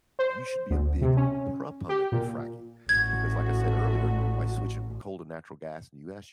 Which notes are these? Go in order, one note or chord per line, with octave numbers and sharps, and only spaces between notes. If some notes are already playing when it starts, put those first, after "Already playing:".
C5
D2
C3
C#4
G4
A#2
A1 A3 F#4 G#6